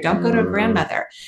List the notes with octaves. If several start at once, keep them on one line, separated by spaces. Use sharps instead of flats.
F2
F#2
F#2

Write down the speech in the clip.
Don't go to a grandmother.